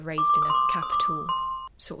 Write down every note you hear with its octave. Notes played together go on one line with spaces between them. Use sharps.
D6
D6
D#6
C6
D6
D#6
D6
C6